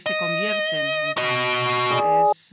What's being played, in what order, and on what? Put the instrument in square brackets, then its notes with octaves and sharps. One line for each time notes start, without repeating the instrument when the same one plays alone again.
[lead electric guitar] D#5
F#4 D#5
[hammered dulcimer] G#4 D5 G#5